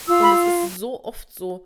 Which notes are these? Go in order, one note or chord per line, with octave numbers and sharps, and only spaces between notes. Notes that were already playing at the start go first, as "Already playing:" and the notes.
F4 E6
B5